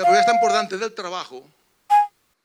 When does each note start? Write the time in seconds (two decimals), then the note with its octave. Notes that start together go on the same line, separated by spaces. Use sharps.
0.03 F5
1.90 G#5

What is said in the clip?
la prosperidad están por delante del trabajo